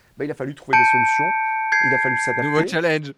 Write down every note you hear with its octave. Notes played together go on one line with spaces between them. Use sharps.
A5 G6 C#7 D7
G6 G#6 C7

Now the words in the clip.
bah, il a fallu trouver des solutions. Il a fallu s'adapter. Nouveau challenge.